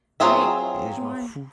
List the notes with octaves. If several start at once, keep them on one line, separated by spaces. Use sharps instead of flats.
F#3 C4 F4 G#4 E5